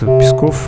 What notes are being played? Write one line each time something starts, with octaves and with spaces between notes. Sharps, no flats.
C3